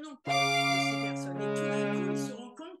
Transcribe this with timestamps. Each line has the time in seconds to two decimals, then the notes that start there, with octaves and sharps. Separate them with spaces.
0.27 C#3 F5 D6
1.36 G#3